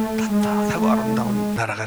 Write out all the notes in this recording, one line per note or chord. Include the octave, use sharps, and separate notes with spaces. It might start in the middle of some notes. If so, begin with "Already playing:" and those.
Already playing: A3
G#3
A3
G#3